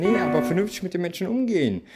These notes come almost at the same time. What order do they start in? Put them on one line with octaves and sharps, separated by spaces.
F#4 B3 D5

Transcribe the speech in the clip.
Nee, aber vernünftig mit den Menschen umgehen.